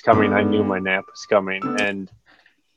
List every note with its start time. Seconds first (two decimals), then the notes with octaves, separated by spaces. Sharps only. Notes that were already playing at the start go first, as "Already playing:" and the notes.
0.12 G2 D3 B3 D6
1.62 D3 B3 D4 E6